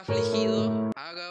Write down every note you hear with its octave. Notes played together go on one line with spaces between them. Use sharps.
A2 A#4 C#5
A3
A2